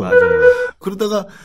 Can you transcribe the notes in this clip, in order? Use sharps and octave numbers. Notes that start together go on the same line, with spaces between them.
B4
A#4
B4